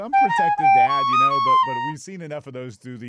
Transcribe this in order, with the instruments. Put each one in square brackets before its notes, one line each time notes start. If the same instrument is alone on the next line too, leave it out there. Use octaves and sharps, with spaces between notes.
[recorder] G5
A#5
G#5
G#5
G5
C#6
D#6
C#6
C6
A#5